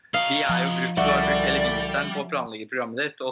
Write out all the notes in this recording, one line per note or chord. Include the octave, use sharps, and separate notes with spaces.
D#4 F#4 F5
F3
C2 D3 G3 F#4 D5 E5